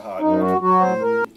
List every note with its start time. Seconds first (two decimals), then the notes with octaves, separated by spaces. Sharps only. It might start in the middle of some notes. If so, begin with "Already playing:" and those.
0.20 F#2 D#4
0.41 F#4
0.61 F#3 F#4
0.81 C5
1.02 A#4